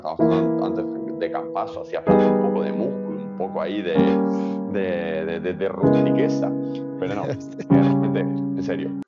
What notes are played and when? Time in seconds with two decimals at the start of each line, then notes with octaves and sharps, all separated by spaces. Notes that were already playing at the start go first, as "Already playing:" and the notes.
0.19 E3 A#3 E4
2.07 G3 B3 D#4 G#4
3.95 G3 A#3 C#4
5.82 C#3 G#3 B3 E4 A#4
7.70 C#3 G3 C#4